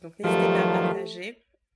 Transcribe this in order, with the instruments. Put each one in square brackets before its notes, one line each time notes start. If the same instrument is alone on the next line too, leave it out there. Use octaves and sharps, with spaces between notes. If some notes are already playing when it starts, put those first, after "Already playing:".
[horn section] G2 D#3 F#3 [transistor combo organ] F3 [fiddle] A3 [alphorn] G4